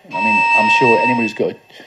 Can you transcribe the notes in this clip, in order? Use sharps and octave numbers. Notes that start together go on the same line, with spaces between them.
A#5 E7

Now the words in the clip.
I mean, I'm sure anyone who's got a,